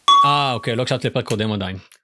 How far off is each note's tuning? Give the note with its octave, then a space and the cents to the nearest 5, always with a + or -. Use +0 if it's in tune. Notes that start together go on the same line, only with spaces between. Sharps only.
C#6 +25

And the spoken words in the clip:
אה אוקיי לא הקשבתי לפרק קודם עדיין